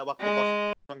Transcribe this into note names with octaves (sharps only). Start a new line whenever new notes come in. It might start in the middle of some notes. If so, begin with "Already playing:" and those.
G#3